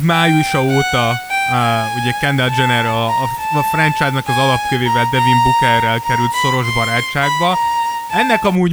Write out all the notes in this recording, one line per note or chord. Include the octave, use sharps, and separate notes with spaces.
G5
F#5
G5
G#5
A5
A#5
A5
G#5
A#5
A#5
A#5
B5
C6
B5
A#5
A5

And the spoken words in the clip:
májusa óta Uh, ugye Kendall Jenner a, a, a franchise-nak az alapkövével Devin Bookerrel került szoros barátságba. Ennek amúgy